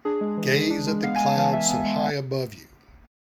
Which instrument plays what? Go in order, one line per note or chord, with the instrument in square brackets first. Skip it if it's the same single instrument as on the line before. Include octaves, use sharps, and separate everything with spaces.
[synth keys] D4 G#4
G#3
E3
E3
D4
G#3
B3 F5
G#3 G#5
A5
E3
E3 E5
B3
G#3